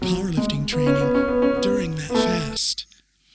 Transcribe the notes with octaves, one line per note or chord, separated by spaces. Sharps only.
F#3
G#3
B3
C#4
B3
C#4
B3
C#4
B3
B3
A3